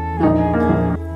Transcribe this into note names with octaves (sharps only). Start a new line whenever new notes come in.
A#1 D#4
A#3
A#1